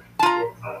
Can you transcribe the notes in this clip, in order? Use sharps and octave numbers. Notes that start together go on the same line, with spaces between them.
F4 A5 A#5